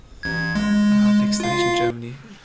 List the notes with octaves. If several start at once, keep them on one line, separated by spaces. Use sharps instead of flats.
A1 G#6
G#3
F4 F5